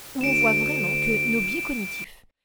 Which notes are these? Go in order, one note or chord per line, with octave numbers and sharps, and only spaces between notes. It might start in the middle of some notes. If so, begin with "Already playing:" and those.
D2 D7 E7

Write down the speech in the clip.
où on voit vraiment que nos biais cognitifs,